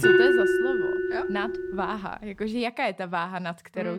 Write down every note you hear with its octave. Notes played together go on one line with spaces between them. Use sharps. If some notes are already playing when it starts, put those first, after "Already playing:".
F4 F#4 F#6 A6 F7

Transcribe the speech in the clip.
co to je za slovo? Jo. Nadváha, jakože jaká je ta váha, nad kterou mm.